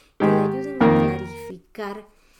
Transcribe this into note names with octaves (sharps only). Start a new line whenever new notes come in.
G#2 D#3 G#3 G4
F2 D#3 A#3 A#4